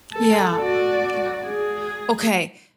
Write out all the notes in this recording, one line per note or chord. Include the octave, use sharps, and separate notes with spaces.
A4
F#4 D5
G#4